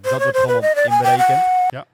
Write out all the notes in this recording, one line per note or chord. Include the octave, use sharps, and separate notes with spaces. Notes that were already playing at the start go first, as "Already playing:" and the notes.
C5
C#5
C5
B4
D#5
D5
G#5
G5
F#5